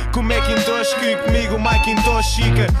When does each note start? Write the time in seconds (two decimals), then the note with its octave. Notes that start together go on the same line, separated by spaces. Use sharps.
0.31 C#5
1.66 A5
2.41 A#2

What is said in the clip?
Com o Macintosh, que comigo o Macintosh chica.